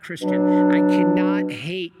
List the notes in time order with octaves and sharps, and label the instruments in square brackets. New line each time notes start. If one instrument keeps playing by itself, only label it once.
[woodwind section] B2 F#3 D4